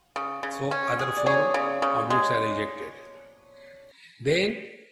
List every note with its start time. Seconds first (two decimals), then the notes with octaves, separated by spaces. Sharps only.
0.16 C#3
0.43 C#3
0.71 C#4
0.99 G#4
1.17 D5
1.26 G#4 C#5
1.54 C#3
1.82 C#3
2.10 G#3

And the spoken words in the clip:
So other four objects are rejected. Then